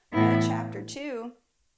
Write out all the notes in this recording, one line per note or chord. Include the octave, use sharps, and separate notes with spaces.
A2 E3 B3 E4